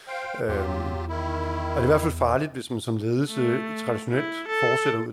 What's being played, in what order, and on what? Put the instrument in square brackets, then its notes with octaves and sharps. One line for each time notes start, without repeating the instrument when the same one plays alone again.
[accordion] C5 F5 G5
[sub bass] E2 [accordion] F#3 F4 G4
[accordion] D#3 E4
[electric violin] A3
E4
A4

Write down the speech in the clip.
Øhm, og det er i hvert fald farligt, hvis man som ledelse traditionelt fortsætter ud af